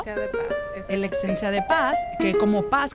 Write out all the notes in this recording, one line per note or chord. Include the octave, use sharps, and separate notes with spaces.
C5
A#4
D5
D5
C#5
D#5
G5
E5
F5
E4
G#4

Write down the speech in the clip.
Esencia de paz. el esencia es. de paz, que es como paz,